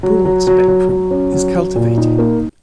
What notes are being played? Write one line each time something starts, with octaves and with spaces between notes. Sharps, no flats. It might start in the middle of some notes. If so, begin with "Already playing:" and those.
F#3
F#3
F#3
F#3
F#3
C#4
F#3
F#3
A#2
D#4
A#3